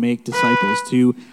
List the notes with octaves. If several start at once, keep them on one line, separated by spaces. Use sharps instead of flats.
B4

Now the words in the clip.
make disciples. To